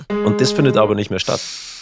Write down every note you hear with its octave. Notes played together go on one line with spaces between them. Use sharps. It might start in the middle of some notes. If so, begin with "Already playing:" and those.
G#3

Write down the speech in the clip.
Und das findet aber nicht mehr statt.